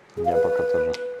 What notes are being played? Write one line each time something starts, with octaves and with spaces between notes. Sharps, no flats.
G#4
F5
B4